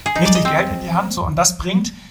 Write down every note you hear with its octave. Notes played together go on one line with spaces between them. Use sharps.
G#4
D#4
D5
D#5
C4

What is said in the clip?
richtig Geld in die Hand. So, und das bringt